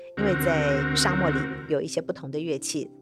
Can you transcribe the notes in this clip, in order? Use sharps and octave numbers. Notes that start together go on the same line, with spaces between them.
D2 C4 F#4 A#4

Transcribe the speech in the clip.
因为在沙漠里有一些不同的乐器。